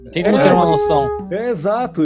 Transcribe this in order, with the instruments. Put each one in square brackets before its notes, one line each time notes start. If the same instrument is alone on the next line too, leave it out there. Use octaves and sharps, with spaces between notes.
[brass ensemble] G#4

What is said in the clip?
Não tem como é, ter uma noção. É, exato.